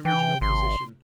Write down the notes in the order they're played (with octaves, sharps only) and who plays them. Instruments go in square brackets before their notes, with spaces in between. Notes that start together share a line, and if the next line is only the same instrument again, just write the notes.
[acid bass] E3 [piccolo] G5
[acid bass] G#1 [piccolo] C6